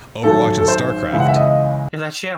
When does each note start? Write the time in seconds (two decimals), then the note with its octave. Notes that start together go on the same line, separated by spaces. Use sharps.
0.23 A1 G#2 D#3 F#3 A4
0.58 A4
0.68 C5
1.13 C#2 C#3 E3 G#3 E5
1.20 F#5
1.28 E5
1.36 D#5